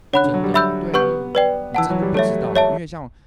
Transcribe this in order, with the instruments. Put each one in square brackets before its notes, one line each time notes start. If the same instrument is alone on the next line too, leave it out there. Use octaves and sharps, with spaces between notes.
[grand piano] D3 [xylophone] C#5 F#5 B5 F#6
[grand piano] D3
F#3
G3
[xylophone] E5 B5 E6 G6
[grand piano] B3 [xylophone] G4 B4 F#5 C#6 G6
[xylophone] B4 D5 G5
[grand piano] E3 [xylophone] F#5 A5 E6
[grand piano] F#3
G3
[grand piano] A3 [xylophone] G4 C#5 E5
[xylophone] C#5 E5 A5